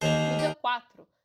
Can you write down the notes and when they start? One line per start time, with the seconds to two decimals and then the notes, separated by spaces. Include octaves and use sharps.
0.02 D#2 D#3 A#3 C5
0.39 G4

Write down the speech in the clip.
No dia 4,